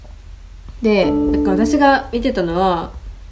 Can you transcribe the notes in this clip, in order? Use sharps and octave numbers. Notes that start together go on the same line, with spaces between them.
C#2 D4 A4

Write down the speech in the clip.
う。でだか私が見てたのは